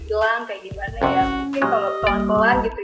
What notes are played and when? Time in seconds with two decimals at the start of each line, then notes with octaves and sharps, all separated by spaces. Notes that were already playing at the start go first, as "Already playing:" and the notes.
1.02 C2 F2 C3 C#4 F#4
1.62 A#2 F#3 G#3 G4 D#5 C#6 F6
2.07 G3 A#3 D5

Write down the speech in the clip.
hilang kayak gimana ya mungkin kalau pelan-pelan gitu